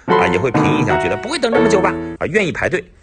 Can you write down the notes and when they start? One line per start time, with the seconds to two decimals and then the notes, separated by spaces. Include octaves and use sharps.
0.08 F3 F#3 F#4 A4 B5 C6
0.54 D2 B2 D3 D#3
0.89 F#4 E5 A#5 F#6
1.52 E2 A4 C#5